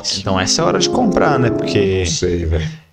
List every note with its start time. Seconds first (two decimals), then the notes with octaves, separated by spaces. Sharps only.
0.24 G#3 C4
0.58 D3 F4
0.69 G#4
0.80 D4 F4
0.93 F3 A3 C4
1.18 A4
1.27 D3 E4 G#4
1.46 E4
1.50 D4 F4
1.62 F3 A3 C4